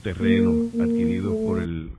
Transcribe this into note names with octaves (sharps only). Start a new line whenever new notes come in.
A#3
A#3
A3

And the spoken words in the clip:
terrenos adquiridos por el